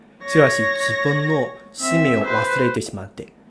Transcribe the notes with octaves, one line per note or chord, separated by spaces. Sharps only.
C#5 A#6
C4 E5
B4 C5